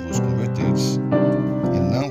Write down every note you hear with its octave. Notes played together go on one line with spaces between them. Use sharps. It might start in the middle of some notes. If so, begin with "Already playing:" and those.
Already playing: C4
B2 G3
C3 D#3 G3
C3 D#3 G3 D4 D5
C3 F3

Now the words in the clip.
vos converterdes e não